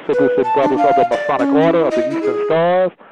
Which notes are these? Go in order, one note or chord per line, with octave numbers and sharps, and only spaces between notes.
B4
A5
D4
F5
D5
C#4
E4
D#5
E4
G#4